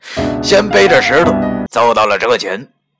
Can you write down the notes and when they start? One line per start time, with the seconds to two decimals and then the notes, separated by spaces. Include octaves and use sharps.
0.17 C#2 B2 G#3 B3 D4 E5
0.71 F5
0.88 F#5
1.05 F5
1.23 C2 B2 G3 B3 D4 E5
1.42 D#5